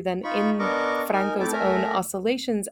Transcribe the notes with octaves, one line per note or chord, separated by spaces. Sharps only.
D#4 F4 B5 C#6
B3 D4 A#4 D#5 C#6 D6
D#4 A#4 G#5
A3 C4 E4 A4 D6
A3 A#4 E5 G#5 A#5